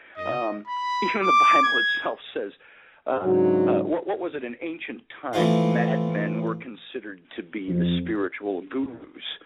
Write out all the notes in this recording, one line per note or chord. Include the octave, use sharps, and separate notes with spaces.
D#5
B5
D6
G#6
G#2 C#3 F#3 D4 F#4
A2 E3 F3 F4 F5
F2